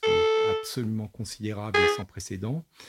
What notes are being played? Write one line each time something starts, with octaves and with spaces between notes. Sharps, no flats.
A4
G#4